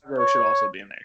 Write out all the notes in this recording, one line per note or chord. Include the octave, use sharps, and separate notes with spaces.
C#5